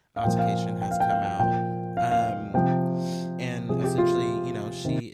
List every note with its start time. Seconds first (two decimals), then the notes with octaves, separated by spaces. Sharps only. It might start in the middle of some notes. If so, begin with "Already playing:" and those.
0.16 F5
0.24 A#2 F3 G5
0.39 F5
0.82 G5
0.91 F5
1.00 G5
1.10 F5
1.25 G5
1.39 A#2 F3 G5
1.97 F5
2.11 F5
2.54 C3 F3 G5
3.69 C3 F3 G#4
3.84 G4
3.98 F4
4.85 C3 D#3